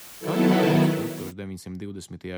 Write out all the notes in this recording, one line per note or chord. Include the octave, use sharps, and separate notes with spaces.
D#3 F#3 B3 E4 A4